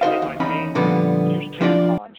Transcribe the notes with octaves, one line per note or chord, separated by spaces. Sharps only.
D#4 F#4 C5 F5
D#2
E2 C#4 D#4 B5
A#2 D3 F3 G3 B3
F3 D4 F4 D5